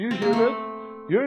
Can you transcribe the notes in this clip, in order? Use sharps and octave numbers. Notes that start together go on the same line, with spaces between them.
C4
A#3
A3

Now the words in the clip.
you hear this? You're